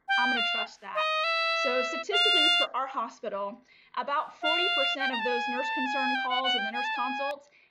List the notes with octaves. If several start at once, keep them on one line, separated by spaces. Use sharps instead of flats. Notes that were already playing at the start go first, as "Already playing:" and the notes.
G5
F5
D#5
E5
F5
F5
G5
A#5
A5
G#5
A5
G#5
G5
F#5
F#5
G5
G#5
A5
G#5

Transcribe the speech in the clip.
I'm gonna trust that. So statistically, this for our hospital, about 40% of those nurse concern calls and the nurse consults